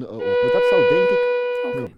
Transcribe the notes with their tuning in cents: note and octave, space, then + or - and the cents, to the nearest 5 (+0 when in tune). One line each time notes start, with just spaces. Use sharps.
B4 -15